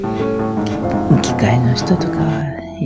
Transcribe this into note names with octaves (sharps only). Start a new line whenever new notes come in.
A2
C#4
A2
G#2
A1
G#2
C#2
B2
B2
G#3
A1
E3
A2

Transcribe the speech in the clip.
議会の人とか、